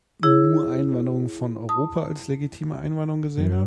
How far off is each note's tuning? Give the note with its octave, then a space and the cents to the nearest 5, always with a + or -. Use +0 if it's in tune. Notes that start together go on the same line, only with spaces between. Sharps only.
E4 +5 G#4 +0 C#5 -15
A5 +15 D#6 +0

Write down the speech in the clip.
nur Einwanderung von Europa als legitime Einwanderung gesehen Ja.